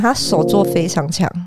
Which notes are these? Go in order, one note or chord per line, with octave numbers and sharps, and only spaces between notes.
C#3 F3 A#3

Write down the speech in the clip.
他手作非常强。